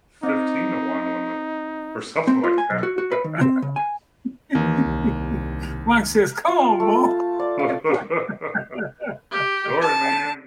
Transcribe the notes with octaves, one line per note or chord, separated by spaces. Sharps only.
C4 D#4 D#5
C4
F4
G#5
B1
F#4
F#4
B4
D#3
C4
C#3
G#5
D#2 E3
C2
F4
A3
A5
D5
F5
G4
A5